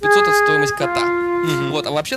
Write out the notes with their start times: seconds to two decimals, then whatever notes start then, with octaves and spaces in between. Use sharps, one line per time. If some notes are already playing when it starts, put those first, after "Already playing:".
0.01 G#4
0.79 F4